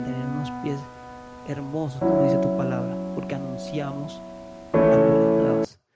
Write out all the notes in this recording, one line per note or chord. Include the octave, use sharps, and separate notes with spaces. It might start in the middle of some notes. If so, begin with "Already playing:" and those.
Already playing: B2 B3
F#3 C#4 E4
E3 A3 C#4 E4